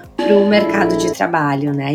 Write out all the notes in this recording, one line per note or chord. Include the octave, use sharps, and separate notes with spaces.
D#4 D5
A#1 A3 E4 D#5